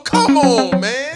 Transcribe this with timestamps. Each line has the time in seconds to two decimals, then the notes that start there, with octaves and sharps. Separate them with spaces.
0.13 F#3 D#4
0.28 C#4
0.43 F#3 C#4
0.58 C4
0.72 F#3 C4